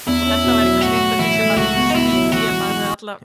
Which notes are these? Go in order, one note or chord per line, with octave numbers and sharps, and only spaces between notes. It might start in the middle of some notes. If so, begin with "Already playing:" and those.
E2 E4
C#4
B2
F#3
A2 F#4
A2
E3 E4
A3
C#2 F#4
B3
D#4
B2 E4
F#3
E3 F#4
E3
G#3